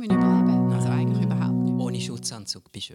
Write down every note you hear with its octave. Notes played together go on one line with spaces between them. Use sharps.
B2 F#3